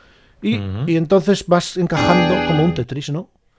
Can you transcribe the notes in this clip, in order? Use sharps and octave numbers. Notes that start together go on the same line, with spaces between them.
E2 C3 E3 D4 G#4 G5